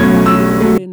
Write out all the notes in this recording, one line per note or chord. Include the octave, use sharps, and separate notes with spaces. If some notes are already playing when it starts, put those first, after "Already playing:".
Already playing: B1 B2 A3 C#4 G#6
E6
F#3 A3